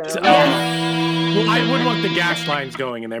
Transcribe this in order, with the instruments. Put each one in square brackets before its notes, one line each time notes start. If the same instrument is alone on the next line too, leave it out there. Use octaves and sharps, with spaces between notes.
[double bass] E3 [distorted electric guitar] A#3 [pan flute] E4 [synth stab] D5 F#5